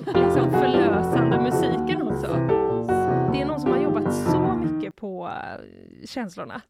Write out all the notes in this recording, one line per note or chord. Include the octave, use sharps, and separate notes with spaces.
F1 F4 G4
E2 C3 D#3
G1 F#4 G#4
G2 E3 F4 G4
F1 F#4
E2 C3 E3
G1 F#4
F2 C#3 E3 F#4
D#2
D#3
C#2
C3 E3
C2 G4 A4
A#2
F#1 F#4
E2 C3
D2
D3
A#1 F4 G4
G#2 D#3
G1
F2 C3 D#3
D#2
D#3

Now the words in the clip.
liksom förlösande musiken också. Det är någon som har jobbat så mycket på eh, känslorna.